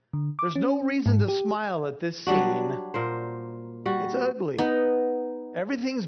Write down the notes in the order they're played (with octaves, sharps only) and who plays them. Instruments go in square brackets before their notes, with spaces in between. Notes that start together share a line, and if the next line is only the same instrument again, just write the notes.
[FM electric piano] D3
D6
C#4
G#2
G4
[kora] F#3 G3 D4 F#4
A#2 A#4 C5
G3 F#4
[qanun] B3 D#4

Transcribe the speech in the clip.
There's no reason to smile at this scene. It's ugly. Everything's